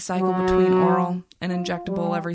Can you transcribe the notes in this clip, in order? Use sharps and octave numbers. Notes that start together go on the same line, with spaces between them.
F#3
F4
G3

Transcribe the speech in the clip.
cycle between oral and injectable every